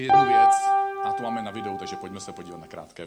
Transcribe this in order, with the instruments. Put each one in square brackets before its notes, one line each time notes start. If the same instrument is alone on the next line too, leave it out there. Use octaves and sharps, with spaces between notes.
[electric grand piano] G4 G5